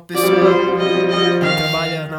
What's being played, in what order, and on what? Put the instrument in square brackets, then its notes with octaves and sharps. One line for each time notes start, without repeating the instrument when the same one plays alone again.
[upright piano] F3 [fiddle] D5
[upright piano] G3
F3
G3
[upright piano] F3 [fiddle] C5
[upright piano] G3
F3
[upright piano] G3 [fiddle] D#5
[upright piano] F3
G3
F3
[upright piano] G3 [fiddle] D#5
[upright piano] F3
[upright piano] D#3 [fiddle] F5